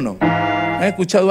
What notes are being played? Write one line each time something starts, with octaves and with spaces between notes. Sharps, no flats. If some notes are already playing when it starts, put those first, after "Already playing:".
G#2 E3 F5